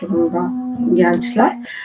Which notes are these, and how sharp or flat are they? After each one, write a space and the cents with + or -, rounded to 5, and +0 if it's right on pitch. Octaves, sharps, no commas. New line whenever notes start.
B3 +40
B3 -40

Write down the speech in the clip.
durumda gençler.